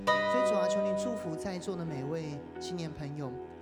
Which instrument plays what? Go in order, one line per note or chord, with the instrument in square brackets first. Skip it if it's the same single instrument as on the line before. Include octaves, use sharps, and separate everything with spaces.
[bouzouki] B4 D#5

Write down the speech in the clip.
所以主啊，求你祝福在座的每位青年朋友。